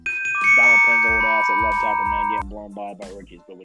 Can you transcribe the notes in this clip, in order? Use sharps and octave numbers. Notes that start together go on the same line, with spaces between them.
G6 D#7
D#7
D6
C#7
A#5 C#7
G6
B5
B5
A#5
A#5